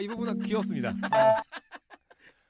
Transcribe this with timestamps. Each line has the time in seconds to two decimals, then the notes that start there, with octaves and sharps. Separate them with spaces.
0.17 G3 A#3
1.13 E5 A5